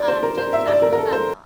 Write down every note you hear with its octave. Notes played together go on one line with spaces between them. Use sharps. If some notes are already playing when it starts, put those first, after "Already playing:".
Already playing: D5
C5
A#4
C5
E5
D5
A#4
A#4
A4
C5